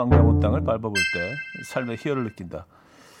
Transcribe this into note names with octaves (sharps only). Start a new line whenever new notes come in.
F2 D3
G6 C7 E7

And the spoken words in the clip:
안 가본 땅을 밟아볼 때 삶의 희열을 느낀다.